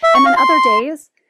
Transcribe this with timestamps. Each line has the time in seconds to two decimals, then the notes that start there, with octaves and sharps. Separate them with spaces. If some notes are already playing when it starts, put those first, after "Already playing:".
0.03 E5
0.15 C#6
0.26 F5
0.37 C6